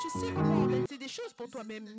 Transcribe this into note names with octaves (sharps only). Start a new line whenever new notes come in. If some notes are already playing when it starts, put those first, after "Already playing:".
Already playing: B5
F#2
D#3 G#3
B2